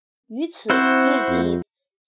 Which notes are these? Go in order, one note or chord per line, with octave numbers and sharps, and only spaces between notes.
C4 E4 F#4 C5
F2